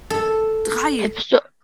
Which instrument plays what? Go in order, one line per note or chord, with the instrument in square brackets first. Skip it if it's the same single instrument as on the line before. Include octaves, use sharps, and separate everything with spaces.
[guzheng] A4